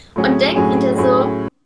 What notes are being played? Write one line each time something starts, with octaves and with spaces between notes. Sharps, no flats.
A2 F#3 C#4 G#4
A2 F#3 C#4 G#4
A2 F#3 C#4 G#4